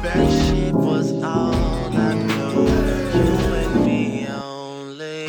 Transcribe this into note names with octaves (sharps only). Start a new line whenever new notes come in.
D#3 G3 A#3 C#4 F4
C3 E3 G#3 C#4
C#2 B2 G#3
A2 E3 A3
B2 G#3 C#4 F#4 A4
C2 C3 F3
A#2 F3 G#3 B3 D4